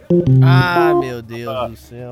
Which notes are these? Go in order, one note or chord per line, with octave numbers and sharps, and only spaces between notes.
F3
C3
F4